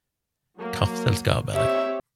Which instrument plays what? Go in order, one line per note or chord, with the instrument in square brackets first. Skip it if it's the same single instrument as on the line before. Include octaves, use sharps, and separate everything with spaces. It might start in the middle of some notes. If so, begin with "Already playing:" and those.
[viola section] F#3 A#3
[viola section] C4 G4 C#5 [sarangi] E5